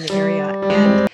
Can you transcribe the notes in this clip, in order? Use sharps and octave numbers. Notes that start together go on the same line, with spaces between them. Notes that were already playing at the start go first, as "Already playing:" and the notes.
G3
G3
G#3
C4